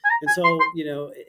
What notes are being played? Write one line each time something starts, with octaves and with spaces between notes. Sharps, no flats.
G#5
A#5
G#5
C6
C6